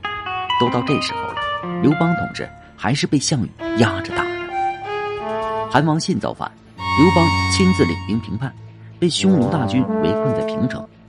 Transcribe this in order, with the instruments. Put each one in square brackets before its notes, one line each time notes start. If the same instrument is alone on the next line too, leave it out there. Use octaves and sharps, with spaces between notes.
[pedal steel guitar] G#4
F#4
B5
C4
D#5
A#4
D5
F3
F5
[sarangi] E4
F4
G5
G#4
A3
[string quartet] F#2 A#5 C#6
[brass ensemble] G2
A3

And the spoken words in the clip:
都到这时候了，刘邦同志还是被项羽压着打呢。韩王信造反。刘邦亲自领兵平叛，被匈奴大军围困在平城。